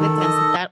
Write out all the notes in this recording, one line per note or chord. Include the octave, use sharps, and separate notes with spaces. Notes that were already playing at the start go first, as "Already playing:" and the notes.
Already playing: D#3 A4
D#5